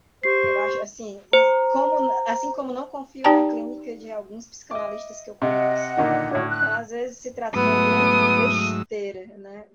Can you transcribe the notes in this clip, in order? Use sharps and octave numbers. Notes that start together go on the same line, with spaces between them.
G4 C5 C#6 C7
C5 A#5
D#4 G4 D5 G5 A5 A#5
D#5 E5 D6
C3 D#5 F#5
A#2 D3 D#3
A2 D3 F#4 C#5
F#6
G#2 F#3 A3 B3 D#6 E6